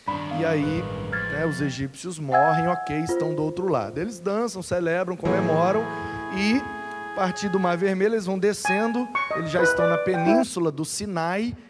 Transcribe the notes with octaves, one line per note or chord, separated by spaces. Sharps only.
G2 D#3 D4 B5
F5
A1 G#3 B4
F2 F6 G#6 A6
E5 F#5 G#5 E6 G#6
F4 C5
A2 E3 F#3 G#3 A#3 F#4 G#4 C#5
G#5
C#6
D#5
B4
D5
G5
E4